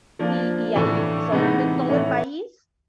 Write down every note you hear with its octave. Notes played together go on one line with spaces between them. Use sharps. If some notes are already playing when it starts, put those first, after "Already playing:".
F3 A#3 D4
A2 E3 A3 D4
C3 E3 G#3 B3 D#4
A2 E3 A3 C#4 E4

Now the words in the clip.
y, ahí sonando en todo el país,